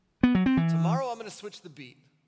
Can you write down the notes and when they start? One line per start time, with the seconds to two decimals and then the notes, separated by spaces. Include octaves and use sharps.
0.23 B3
0.35 F#3
0.46 C4
0.57 E3